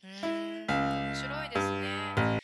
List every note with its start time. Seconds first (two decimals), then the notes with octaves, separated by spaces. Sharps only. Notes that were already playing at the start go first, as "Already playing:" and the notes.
0.23 E4
0.69 C#2
1.55 G2
2.17 A1